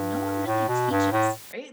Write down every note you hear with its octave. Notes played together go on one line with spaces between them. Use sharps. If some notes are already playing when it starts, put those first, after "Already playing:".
Already playing: G2
A2
B2
G2
A2